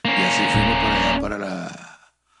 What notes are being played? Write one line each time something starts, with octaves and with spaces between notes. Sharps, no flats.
A#3 C#4
D1